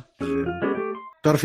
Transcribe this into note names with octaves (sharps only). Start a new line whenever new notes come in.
C#4 G#4 E6
F4
G#3 B3 C#4 G4 A4
A3 G4
C6